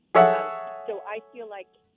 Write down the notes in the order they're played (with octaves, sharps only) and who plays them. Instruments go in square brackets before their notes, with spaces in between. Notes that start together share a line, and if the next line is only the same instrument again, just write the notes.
[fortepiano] G#4 A4 C#5 E5 F#5